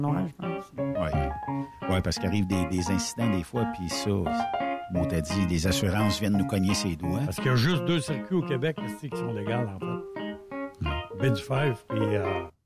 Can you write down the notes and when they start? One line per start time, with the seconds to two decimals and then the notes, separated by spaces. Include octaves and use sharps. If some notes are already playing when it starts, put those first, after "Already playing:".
0.08 C#3
0.43 G3 C#4 G4
0.78 C#3 C#5
0.95 D#5
1.13 G3 C#4 G4 F5
1.31 G#5
1.43 G#5
1.48 C#3 A#5
1.82 G3 C#4 G4
2.17 A#3 G#5
2.52 C#4 F4 G#4
2.78 G#5
2.86 A#3 A#5
3.21 C#4 F4 G#4
3.56 A#3 G#5
3.91 C#4 F4 G#4
4.26 A#3 F5
4.40 G5
4.54 F5
4.60 C#4 F4 G#4
4.95 C#3 D#5
5.30 G#3 D#4 G#4 C5
5.65 C#3 C#5
5.99 G#3 D#4 G#4 C5 D#5
6.34 C#3 F5
6.69 G#3 D#4 G#4 C5
7.03 C#3 G#5
7.38 G#3 D#4 G#4 C5
7.73 F3 C5
8.08 G#3 D#4
8.42 F3
8.78 G#3 D#4
9.12 F3 A#4
9.47 G#3 D#4
9.81 F3 G4
10.16 G#3 D#4
10.51 C#4
10.86 F4 A#4 D#5
11.10 A#4
11.20 C#4 G#4
11.56 F4 A#4 D#5
11.90 C#4 C5
12.01 A#4
12.07 G#4
12.24 F4 G4 A#4 D#5